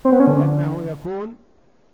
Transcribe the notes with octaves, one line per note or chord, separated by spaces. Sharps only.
C4
B3
C#4
D3